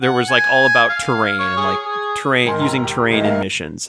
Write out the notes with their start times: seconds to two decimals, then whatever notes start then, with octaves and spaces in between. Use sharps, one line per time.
0.02 F#5
0.29 G#5
0.89 F5
1.39 C#5
1.57 G#4
1.85 G#4
2.45 G#2 D#3 A#4 G#5 C6
2.58 E1 A#5
2.84 G4
3.11 A2 D#3 E3 D#5
3.23 A3 A#4 F5